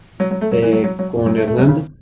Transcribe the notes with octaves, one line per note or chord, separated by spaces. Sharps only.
F#3
F#3
A3
F#3
E3
F#3
F#3
F#3
F#3
A3
A3
F#3
C#3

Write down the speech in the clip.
Eh, con Hernando.